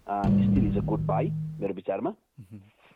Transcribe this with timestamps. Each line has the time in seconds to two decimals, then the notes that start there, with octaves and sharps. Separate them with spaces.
0.24 A2 G3
0.56 D#3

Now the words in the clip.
still is a good buy मेरो विचारमा।